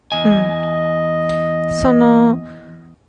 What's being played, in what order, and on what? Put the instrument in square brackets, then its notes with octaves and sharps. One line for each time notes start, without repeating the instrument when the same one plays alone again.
[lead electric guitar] E2 G#5 [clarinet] D#5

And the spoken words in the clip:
うん。その、